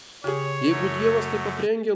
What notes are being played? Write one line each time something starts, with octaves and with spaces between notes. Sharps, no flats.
C#3 G4 G#4 C#5
F#2 F#3 A3